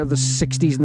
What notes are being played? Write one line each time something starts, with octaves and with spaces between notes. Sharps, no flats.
C3
C3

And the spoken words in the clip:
of the '60s and